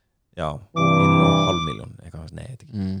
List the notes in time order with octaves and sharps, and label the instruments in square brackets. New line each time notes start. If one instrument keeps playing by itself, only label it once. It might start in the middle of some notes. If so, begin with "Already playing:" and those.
[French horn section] G2 C3 E3 [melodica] D6